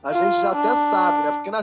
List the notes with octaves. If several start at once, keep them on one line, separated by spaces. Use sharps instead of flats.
F4
D4